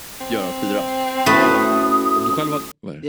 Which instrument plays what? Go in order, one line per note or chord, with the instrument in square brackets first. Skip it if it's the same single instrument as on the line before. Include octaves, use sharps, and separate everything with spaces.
[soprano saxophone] C4
[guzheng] A3 B4 [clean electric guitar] C#4 E4 F#4 [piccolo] D#6